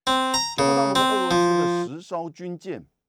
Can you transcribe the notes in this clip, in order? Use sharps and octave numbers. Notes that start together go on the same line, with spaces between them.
C4
A#5
C#3
C4
F3